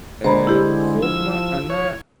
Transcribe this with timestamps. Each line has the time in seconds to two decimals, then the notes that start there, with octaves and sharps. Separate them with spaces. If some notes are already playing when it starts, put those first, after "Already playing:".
0.24 D3 G#3 C5 A#5 B5
0.47 E4 G4
1.02 F3 E6
1.70 C#5